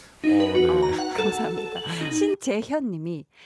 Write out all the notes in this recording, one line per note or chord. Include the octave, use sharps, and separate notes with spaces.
D#4
B4
F#4
A#5
F#5
A4
A4
F#7
D#4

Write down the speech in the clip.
어, 네. 어, 감사합니다. 신재현 님이